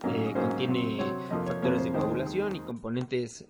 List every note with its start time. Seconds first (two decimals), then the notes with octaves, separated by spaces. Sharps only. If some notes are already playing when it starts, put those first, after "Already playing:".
0.04 G#2 F#3 A#3 C#4 A#4
0.35 G#2 F#3 A#3 C#4 C5
0.67 C3 F#3 C4
0.98 C3 F#3 C4 C#5
1.30 F2 C3 F3 A#3 D#5
1.46 C#5
1.62 F2 C3 F3 A#3 C#5
1.78 C5
1.94 D#2 D#3 G#3 C5